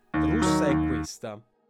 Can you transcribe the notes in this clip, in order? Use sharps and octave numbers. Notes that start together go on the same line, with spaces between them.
D#2
D#3 F#3
D#2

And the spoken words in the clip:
russa è questa